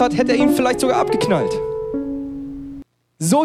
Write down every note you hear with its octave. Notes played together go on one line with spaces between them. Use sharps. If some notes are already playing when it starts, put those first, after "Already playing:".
Already playing: D4
B3
C#4
D4
F4
G#4
F#4
G#4
A4
B4
A4
C#4